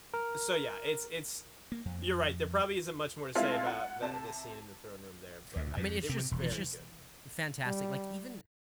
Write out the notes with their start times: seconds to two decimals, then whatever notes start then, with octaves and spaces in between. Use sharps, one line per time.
0.14 A#4
1.72 A#3
1.85 F2
3.35 G#3 A3 C4 E4 F4 A4
3.67 F#5
4.02 C3 A5
5.56 D2
5.77 F2
6.09 C3
6.31 E1
6.52 E3
7.66 G3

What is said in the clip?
so yeah, it's it's you're right. There probably isn't much more to say about the the scene in the throne room there, but I, I mean, it's it just- it's just good. fantastic. Like even